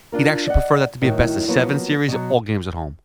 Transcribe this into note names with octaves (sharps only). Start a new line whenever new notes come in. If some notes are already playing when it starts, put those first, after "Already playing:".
D4 F4 A#4
D5 D#5 F#5
A2 D#3 F#3
F3 F#3 A#3 B3
B2 F#3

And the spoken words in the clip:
he'd actually prefer that to be a best of seven series, all games at home.